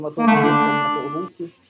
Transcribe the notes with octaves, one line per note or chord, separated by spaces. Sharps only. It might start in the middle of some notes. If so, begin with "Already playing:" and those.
A#3
A3
D3
D4